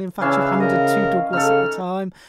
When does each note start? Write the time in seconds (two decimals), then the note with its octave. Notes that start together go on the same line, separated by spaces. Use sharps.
0.21 C#3 E3 C#4 D4 F5 E6
0.60 A#4 D#5 F5
1.33 C#3 D#4 A4 F6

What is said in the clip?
in fact you handed to Douglas at the time